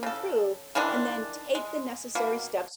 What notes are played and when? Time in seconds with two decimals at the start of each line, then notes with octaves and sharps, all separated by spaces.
0.03 C#3 A4
0.75 D#3 E3 G#3 D4
1.55 G#3
2.15 B2 A#3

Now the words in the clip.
improve and then take the necessary steps